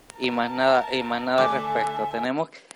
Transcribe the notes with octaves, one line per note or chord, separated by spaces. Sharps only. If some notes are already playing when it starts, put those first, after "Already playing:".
A#4 A5
D3 A3 A4 E5 G#5 D6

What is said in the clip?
y más nada y más nada al respecto. Tenemos